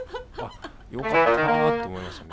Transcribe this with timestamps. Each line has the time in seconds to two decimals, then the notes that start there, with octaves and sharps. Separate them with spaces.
1.03 A3
1.14 E3
1.25 A#2
1.36 D#3
1.48 A#3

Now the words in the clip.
あよかったーって思いましたね。